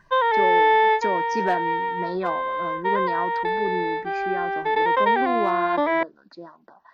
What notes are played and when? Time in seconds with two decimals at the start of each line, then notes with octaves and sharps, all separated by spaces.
0.11 C5
0.22 A#4
0.32 A4
1.03 A#4
2.24 C5
2.84 A#4
2.96 C5
3.08 A#4
3.45 A4
4.06 G4
4.66 A4
4.76 A4
4.86 A#4
4.96 C5
5.06 A#4
5.16 G4
5.26 F4
5.78 D4
5.87 E4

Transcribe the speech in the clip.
就就基本没有，呃，如果你要徒步，你必须要走很多的公路啊，等等的这样的。